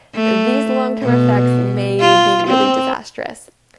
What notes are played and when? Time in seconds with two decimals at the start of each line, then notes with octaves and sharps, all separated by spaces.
0.15 A3
1.03 B2
2.01 F4
2.48 C4